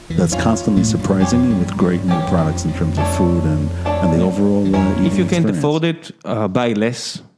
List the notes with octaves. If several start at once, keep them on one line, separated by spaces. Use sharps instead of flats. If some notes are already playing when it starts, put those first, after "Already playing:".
Already playing: F4
E2 E3
F2 F3 C#4 F4 C#5
A2 A3
G2 G3
F2 F3 C#4 G4 C#5
G2 G3
G2 G3
F3 C#4 G4 C#5
E3
F2 F3
F2 F3
F2 F3
A3 D4 A4 C#5
A3 D4 A4 C#5
E3
F2 F3 C#4 E4 A#4 C#5
A3
G2 G3